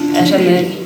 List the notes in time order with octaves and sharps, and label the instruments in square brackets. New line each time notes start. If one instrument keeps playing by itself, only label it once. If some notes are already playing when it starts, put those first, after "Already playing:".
Already playing: [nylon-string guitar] D4 F4